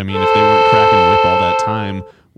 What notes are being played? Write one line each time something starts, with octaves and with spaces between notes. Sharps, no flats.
A4 C5